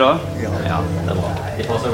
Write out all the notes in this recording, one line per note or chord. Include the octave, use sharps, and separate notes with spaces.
F#2 D3 E3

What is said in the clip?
da? Ja. ja. Det er bra. De passer